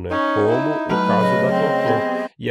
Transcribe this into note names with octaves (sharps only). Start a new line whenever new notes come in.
C#4 D#4
E4
F#3 A3 B4 F6
C#3 D#5
C4
B3 G4 G#4